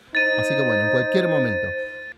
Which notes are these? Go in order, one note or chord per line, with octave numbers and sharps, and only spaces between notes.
D#4 C5 A6 D#7